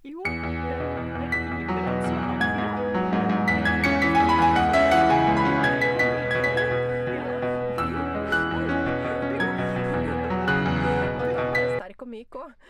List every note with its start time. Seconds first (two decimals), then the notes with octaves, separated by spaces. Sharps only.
0.25 E2 C#7
0.43 E2
0.61 B3
0.80 B2
0.97 E2
1.15 E2
1.32 E2 B6
1.51 E2
1.68 F#3
1.86 B2
2.04 E2
2.23 E2
2.40 G#2 G#6
2.58 G#2
2.77 B3
2.94 F#3
3.13 G#2
3.30 G#2
3.48 E2 B6
3.65 E2 G#6
3.84 C#4 C#7
4.02 E3 B6
4.15 G#5
4.20 E2
4.29 B5
4.38 E2 G#5
4.55 C#2 F#5
4.73 C#4 E5
4.91 E3 F#5
5.09 C#3 G#5
5.27 C#2
5.37 B5
5.45 C#4
5.63 B2 G#6
5.81 B3 B6
5.99 B2 B6
6.18 B3
6.31 B2 G#6
6.44 B6
6.52 B3 G#6
6.71 B2
6.89 B3
7.07 B2
7.25 B3
7.42 B2
7.60 B3
7.78 E2 E6
7.96 C#4
8.15 G#3
8.32 E3 F#6
8.51 E2
8.69 C#4
8.86 B2
9.04 B2
9.22 C#4
9.40 F#3 G#6
9.58 B2
9.76 B2
9.94 E2
10.11 B3
10.30 F#3
10.48 C#3 F#6
10.65 E2
10.83 B3
11.02 B2
11.19 B3
11.38 B2
11.55 B3 B6